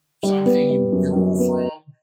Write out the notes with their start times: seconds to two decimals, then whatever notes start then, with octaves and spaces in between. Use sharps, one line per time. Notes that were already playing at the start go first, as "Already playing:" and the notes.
0.23 G3
0.46 B3
0.70 G3
0.92 F#2
1.15 F#2
1.39 B3